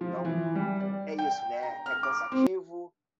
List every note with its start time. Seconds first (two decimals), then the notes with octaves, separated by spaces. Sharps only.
0.01 F3
0.25 E3
0.55 G3
0.80 D5
1.18 G5
1.63 A#5
1.86 F6
2.03 D6
2.32 C4